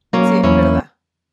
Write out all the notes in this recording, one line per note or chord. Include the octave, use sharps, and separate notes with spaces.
F#3 A#3 C#4
E2 C#4 E4